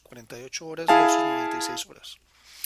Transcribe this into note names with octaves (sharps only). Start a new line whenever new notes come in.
E4 G#4 F5 G#5 A5